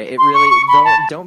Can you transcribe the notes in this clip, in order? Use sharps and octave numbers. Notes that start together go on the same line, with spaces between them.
C6
C#6
C#6
B5
A5